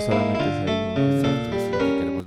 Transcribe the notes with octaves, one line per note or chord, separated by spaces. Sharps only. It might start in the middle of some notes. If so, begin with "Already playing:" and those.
Already playing: G#3
A#3 E4
E4
D3 F4
A3 A4
C#3
A#2 A4
G3
B4
C#4 A#4